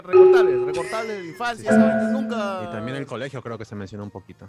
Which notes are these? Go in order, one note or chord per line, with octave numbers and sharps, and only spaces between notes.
F#4 G4 G#5
A3 A#3 A4 C5 E5